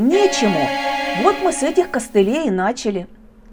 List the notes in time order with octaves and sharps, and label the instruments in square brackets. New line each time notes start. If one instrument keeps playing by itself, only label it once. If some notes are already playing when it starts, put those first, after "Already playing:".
[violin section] C#4 D4 F5 G#5